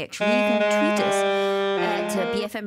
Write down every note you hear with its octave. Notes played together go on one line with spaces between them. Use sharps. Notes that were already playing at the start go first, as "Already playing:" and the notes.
G#3
G#3
G3
F3
G#3
A#3